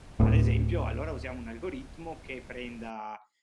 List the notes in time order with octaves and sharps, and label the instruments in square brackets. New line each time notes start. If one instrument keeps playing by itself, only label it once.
[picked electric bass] D1 A2